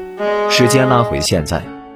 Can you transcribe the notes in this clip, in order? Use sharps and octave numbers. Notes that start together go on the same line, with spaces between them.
G#3
G#3